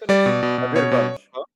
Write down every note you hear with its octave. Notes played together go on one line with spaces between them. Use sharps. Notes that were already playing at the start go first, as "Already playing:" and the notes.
G3 D5
B2
B2
B2
B2 C#5
B2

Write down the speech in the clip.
Carochinha. A ver, vamos.